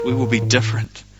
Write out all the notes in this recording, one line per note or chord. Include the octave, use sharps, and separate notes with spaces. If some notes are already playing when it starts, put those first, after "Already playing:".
Already playing: A#4
A2
A2
A2
A2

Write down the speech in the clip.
We will be different.